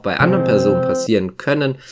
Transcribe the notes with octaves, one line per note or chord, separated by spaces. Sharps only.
C3 F3 G#3 C4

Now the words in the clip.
bei anderen Personen passieren können.